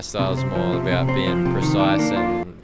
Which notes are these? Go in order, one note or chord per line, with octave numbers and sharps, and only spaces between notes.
C3
C4
F3
C3
C3
C4
F3
C3
D#3
D4
A#3
F4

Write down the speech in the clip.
style is more about being precise and